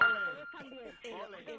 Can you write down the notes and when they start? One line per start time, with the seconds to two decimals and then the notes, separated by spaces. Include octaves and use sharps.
0.01 F6